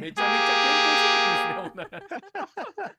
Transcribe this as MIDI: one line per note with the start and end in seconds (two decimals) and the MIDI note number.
0.19 1.74 58
0.19 1.74 67
0.19 1.74 68